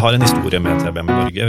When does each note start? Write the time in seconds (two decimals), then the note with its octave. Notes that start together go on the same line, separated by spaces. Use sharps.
0.21 E2 C#3 E3 B3
0.64 C#3 E3 C#4
1.08 B2 B3 F#4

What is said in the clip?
har en historie med TBM i Norge.